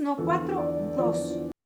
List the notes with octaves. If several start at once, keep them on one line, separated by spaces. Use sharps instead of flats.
E2 D3 F3 A4
D5
E2 D3 F3 D5